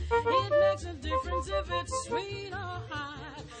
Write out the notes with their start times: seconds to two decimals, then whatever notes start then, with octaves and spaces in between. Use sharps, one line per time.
0.11 A#4
0.26 A#4
0.32 C5
0.51 D5
1.11 C5
1.32 C5
1.52 D5
1.71 C5
1.91 C5
2.11 A#4